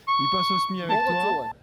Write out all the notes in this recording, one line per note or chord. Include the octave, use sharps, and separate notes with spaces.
C#6
A5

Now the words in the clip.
Il passe au SMI avec toi.